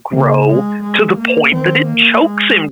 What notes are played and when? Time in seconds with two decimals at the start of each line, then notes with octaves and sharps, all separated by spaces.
0.12 C#3 A#3
0.47 G#3
0.82 G#3
1.17 A#3
1.52 D#3 C4
1.86 A#3
2.22 G#3